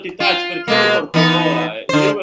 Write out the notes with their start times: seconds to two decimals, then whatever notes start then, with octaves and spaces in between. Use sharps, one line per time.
0.20 F4
0.68 B2 G#3 A#3
1.14 E3 B3 D#4
1.89 D3 C5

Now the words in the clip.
Touch perché io vi porto Lola, eh. io ve